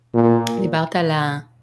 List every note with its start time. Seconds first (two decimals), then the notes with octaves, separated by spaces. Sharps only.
0.14 A#2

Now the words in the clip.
דיברת על